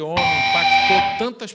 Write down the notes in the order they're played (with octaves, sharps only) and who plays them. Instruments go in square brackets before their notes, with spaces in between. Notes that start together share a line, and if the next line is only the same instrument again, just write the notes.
[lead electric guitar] E2 G5